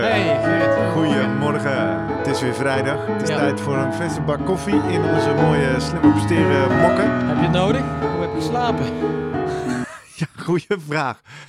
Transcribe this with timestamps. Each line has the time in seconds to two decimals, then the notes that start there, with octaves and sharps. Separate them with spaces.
0.10 A2 F#5
0.27 E5
0.43 E3 D#5
0.60 C#5
0.76 A2 B4
1.10 G#3
1.42 A2
1.75 E3
2.08 F#2 A4
2.19 B4
2.30 A4
2.41 C#3
2.74 A2 G#4
2.91 G#4
3.07 G#3 A4
3.23 B4
3.40 G#2 B4
3.73 E3
4.06 D#2
4.39 C#3
4.72 G#2 A4
4.84 F#4
4.95 G#4
5.05 E3
5.15 A4
5.38 D#2 B4
5.71 C#3
6.03 G#2
6.37 F#3
6.70 E2 D#5
6.79 E5
6.89 D#5
7.03 B2
7.36 D#2
7.68 C#3
8.01 F#2 A4
8.35 D#3
8.67 E2 A4
9.00 D#3 G#4
9.33 C#2 F#4
9.66 B2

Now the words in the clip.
Hey Gerrit, goedemorgen. Goedemorgen. Het is weer vrijdag. Het is Ja. tijd voor een verse bak koffie in onze mooie slimmer presteren mokken. heb je het nodig? Hoe heb je geslapen? Ja, goede vraag.